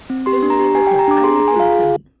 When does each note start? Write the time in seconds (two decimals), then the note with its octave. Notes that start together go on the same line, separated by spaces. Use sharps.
0.10 C4
0.26 G4 C6
0.42 D4
0.50 A#5
0.59 G4
0.75 G4 G#5
0.87 G5
0.92 G4
0.99 A#5
1.08 D4 D6
1.24 G#4 C6
1.36 A#5
1.40 G#4
1.48 G#5
1.56 F4 F5
1.73 G#4